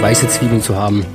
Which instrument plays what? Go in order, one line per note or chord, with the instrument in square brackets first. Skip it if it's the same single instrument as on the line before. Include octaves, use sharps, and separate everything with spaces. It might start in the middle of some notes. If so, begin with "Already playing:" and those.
Already playing: [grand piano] D#3 [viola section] B3 E4 A#4 C#5 E5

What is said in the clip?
weiße Zwiebeln zu haben.